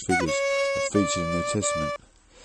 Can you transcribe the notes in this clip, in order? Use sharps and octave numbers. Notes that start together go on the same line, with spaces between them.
F#5
B4
C#5
D5
D5